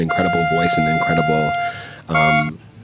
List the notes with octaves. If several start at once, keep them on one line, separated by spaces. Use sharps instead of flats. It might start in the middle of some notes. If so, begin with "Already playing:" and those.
F5
F5 C#6